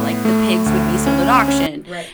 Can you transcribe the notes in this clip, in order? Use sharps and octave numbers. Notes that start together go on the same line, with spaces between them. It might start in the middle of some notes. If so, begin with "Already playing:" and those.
Already playing: A2 B3
A3
D2
C#4
C#4